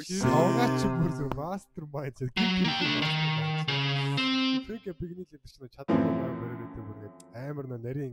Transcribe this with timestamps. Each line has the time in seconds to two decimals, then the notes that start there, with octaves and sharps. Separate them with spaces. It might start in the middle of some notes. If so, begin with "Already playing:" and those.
0.21 C3
2.37 F#3
2.64 A#3 G5
2.81 A3 D4
3.02 D#3
3.68 C#3
4.17 C4
5.88 F#2 A2 E3 F3 C4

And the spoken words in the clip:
Савгаач бүр зүр мастер майнд шиг гинт хэрэг мастер майнд шиг. Фрэнк бигний лидер чинь чаддсан бол намайг бороо тэ бүр ингээд амар нөө нарийн